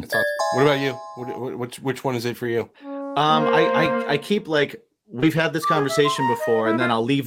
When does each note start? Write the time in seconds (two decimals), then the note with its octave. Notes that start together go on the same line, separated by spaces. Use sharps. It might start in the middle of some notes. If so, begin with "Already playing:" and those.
0.12 D5 G#6 A6
0.39 E5 G#5 C6
2.83 C#4
3.28 A#3 C5
5.63 D6
5.75 G#4
5.89 E5
6.04 C6
6.18 A#5
6.40 D#5
6.64 E4
6.79 F4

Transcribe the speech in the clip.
That's awesome. What about you? What, what, which which one is it for you? Um, I, I I keep like we've had this conversation before, and then I'll leave